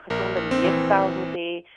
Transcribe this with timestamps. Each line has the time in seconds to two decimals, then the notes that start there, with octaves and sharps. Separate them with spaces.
0.10 A#1 A#4
0.37 A#1
0.51 C4
0.64 E3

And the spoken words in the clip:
gesonde leefstyl moet hê,